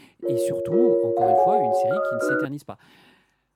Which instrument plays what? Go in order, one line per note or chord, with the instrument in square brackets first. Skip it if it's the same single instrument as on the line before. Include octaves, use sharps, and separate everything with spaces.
[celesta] F4 A#4 C#5
F4 A#4 C#5
F5
F#4 C#5 F#5
G#4 G#5
F#5
F#4 C#5
F6
D#5 D#6
D#4 F#4 B4 F6
F#6